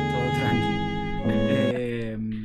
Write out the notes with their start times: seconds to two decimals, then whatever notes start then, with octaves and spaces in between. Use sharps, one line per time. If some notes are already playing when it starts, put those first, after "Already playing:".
Already playing: E2 D3 A3 G#4
0.46 G#1 G#2 E3
1.24 A2 G#3 B3 C#5